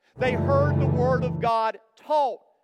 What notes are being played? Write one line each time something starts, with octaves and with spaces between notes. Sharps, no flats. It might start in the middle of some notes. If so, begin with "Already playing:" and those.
C#2 F#2 D3 E3 G3 A3